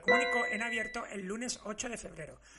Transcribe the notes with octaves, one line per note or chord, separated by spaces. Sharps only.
B4 C5 F5 B6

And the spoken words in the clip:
comunicó en abierto el lunes 8 de febrero.